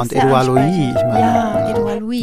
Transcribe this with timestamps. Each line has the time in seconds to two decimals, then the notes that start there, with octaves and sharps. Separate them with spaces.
0.18 G5
0.56 F5
0.96 E5
1.15 F#5
1.35 F5
1.55 E5
1.74 A#4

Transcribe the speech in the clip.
Und Edouard Louis, ich meine. Ja, mm. Edouard Louis.